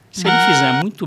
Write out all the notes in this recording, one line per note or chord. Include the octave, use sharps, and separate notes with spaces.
A#4 F#5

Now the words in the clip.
Se uhum. ele fizer muito